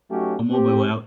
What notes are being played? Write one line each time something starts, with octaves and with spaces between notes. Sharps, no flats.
F#3 A3 C#4 D#4 F#4 G4
C4 G4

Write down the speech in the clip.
¿cómo, me voy, a,